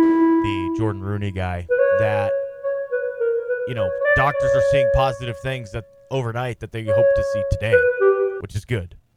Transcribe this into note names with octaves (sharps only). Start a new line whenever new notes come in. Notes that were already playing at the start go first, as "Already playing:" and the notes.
Already playing: E4
B4
C#5
C#5
B4
A#4
B4
C#5
C#5
D5
C#5
C#5
B4
G4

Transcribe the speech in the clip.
the Jordan Rooney guy, that you know doctors are seeing positive things that overnight that they hope to see today, which is good,